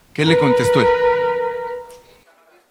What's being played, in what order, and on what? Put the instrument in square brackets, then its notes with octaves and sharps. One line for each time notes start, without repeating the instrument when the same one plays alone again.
[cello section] A#4 B4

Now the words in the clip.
¿Qué le contestó Él?